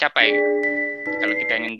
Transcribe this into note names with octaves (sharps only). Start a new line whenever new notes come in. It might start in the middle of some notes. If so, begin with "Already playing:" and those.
D4 G#4 D5 B6
B6
D#4 B4 D5 B6
C7
B6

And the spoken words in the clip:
capai gitu kalau kita ingin